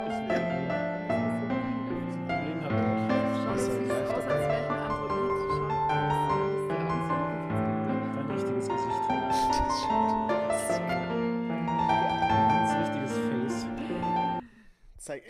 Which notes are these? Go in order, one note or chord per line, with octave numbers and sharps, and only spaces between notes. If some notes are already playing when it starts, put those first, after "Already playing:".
Already playing: A3 G5
F5
F3 E5
F5
D4 E5
A#2 E5
C4
F3
E4 F5
A2
C4 D5
G3
F4 D5
E5
D3 D5
F5
E5
D4 D6
C6
G3 C6
C6
D3 C6
A5
D3 G5
A#5
G3 C6
E3
C6
D4 C6
A2
C4
G3
F4 A#5
A5
C3 G5
A5
D4 A#5
C6
A5
A3 A#5
F4 D5
E5
F3 E5
F5
A#3
E3
A#5
A5
E4 G5
G5
G5
A2 A5
G5
D4
A#3
F4
F3
A5
G5